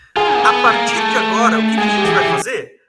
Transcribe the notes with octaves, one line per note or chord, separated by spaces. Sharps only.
F4 G#4
A#3
B3
A3
A#3
A#3
A3
G#3 G#4
G4
E3 G#4
E3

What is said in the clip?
a partir de agora, o que, que a gente vai fazer?